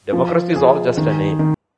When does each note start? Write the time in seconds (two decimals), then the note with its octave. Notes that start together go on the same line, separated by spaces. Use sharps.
0.13 F3
0.56 G#4
0.97 D#3
1.39 D#3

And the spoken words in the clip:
Democracy is all just a name.